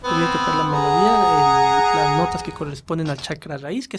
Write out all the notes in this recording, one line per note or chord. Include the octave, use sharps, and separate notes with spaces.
B3 C4
G#4 F#5 A#5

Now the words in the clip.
Yo voy a tocar la melodía, el, las notas que corresponden al chakra raíz, que